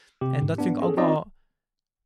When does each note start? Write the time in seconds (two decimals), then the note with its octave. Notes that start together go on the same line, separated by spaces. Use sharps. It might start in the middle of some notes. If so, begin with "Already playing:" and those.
0.21 C3 G4
0.42 G#2
0.58 B3 D4
0.80 C#4 G#4 A4
0.97 C4 D#4 F4 D5 D#5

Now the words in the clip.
En dat vind ik ook wel